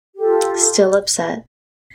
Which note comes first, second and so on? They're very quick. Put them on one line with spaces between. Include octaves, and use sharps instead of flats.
G4 A4 F4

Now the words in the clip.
Still upset.